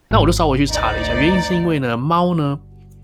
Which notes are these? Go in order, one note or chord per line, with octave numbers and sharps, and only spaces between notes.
G#1
D2 D#4 D5